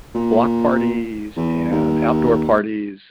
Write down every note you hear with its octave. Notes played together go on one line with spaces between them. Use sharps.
A#2
E2
D#2